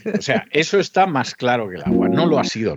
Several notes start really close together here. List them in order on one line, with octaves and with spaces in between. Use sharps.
F#3 A#3 F4 C#4